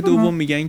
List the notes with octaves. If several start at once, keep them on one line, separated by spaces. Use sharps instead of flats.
G4
C4
A3